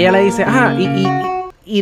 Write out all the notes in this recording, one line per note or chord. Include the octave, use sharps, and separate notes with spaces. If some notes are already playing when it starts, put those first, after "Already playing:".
Already playing: A#2
A#4
A#3
C#3
A#3
C#3
F#4
F#4